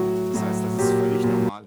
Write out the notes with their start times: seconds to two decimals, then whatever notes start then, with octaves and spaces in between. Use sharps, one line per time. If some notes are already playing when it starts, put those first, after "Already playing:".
Already playing: A2 F#3 F#4
0.34 A2 F#3
0.78 A#2 F#3 G4
1.23 A#2 F#3